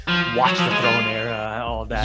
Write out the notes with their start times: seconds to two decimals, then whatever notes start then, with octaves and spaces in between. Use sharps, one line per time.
0.08 F3
0.45 F#3
0.58 F3
0.71 G#3
0.84 F4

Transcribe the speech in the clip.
watch the throne era, all that.